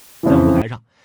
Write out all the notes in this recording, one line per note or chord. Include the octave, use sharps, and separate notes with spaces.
F2 C#3 E3